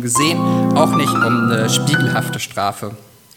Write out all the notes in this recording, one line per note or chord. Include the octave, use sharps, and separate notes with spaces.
C6
A#2 F3 G#3 C4 C#6
D6
D6
D#6
E6
F6
C3 E3 G3 B3
F#6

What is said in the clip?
gesehen, auch nicht um eine spiegelhafte Strafe.